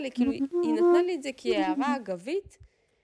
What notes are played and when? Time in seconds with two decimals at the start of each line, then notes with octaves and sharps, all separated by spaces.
0.17 B3
0.25 C#4
0.39 C#4
0.52 F4
0.65 D#4
0.78 F4
1.46 F#4
1.56 D#4
1.66 D#4
1.76 C#4
1.86 B3